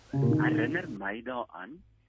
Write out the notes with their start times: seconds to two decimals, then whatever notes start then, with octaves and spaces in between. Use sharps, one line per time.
0.13 C#3
0.22 A#2
0.31 D#3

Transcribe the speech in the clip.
herinner my daaraan